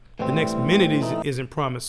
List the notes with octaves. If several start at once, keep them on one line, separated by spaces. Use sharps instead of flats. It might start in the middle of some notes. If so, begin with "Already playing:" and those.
A2 E3 G3 C4
E3 A3 D#4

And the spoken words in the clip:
the next minute is isn't promised.